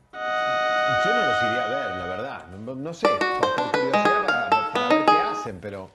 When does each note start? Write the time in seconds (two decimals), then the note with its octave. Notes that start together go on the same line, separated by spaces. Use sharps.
0.18 D#5 F#5
3.05 D5
3.21 F#4
3.43 C5
3.58 D4
3.74 B4
3.94 G#3
4.05 G#4
4.28 F5
4.52 A4
4.75 B3
4.90 D#4
5.08 G#4